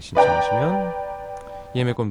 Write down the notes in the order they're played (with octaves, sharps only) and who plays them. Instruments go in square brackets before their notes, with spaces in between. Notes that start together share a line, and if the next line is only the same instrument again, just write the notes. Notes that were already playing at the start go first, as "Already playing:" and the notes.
[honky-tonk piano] B4 D5 G5 A#5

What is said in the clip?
신청하시면 예매권